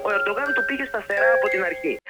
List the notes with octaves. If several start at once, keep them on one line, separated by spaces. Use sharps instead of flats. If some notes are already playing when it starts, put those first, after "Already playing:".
Already playing: G#4 C#5 G5
F6
G6
A#6
C5 G5 G#6
C7
C#7